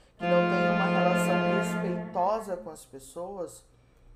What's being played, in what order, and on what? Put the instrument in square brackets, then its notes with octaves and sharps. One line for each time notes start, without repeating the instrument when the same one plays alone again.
[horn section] G#2 F3 [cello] A3 [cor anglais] F4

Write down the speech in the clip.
que não tem uma relação respeitosa com as pessoas,